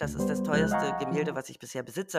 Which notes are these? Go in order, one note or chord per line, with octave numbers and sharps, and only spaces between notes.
D2
G3 B3 C5
C#2 F3 G#3 F#6 G6
D#5 F5 F#5 G#5 A#5 C#6
E3 F3